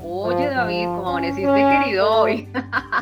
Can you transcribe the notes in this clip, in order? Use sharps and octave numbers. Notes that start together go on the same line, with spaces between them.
F3
F3
C#4
C#4
A3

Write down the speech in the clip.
Oye, David, ¿cómo amaneciste querido hoy?